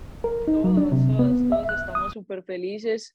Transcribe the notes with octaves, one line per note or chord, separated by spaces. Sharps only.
A#4
D#4
F#3
D4
C3
B3
E5
F#6
D#6